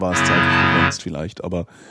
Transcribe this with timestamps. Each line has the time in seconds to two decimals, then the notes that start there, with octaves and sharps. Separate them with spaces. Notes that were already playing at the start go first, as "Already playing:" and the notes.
0.11 F#2 C#3 F#3 B3 E4
0.50 A5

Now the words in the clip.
war es zeitlich begrenzt vielleicht, aber